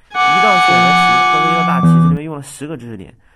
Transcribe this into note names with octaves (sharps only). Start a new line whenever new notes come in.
F#5 G#5 D6
F3
E2